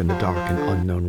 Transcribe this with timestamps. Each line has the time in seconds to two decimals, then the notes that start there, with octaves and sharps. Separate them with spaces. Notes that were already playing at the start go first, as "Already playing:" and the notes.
0.09 G3
0.13 F3
0.35 F3
0.56 D3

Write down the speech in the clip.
in the dark and unknown